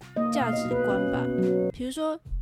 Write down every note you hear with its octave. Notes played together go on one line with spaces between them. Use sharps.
A#3 D#5
F5
B2
D#5
B2
B4
C#4
B2
F#3